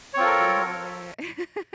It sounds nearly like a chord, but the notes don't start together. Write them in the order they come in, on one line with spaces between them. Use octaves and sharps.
C#5 C4 F4 A4 A#4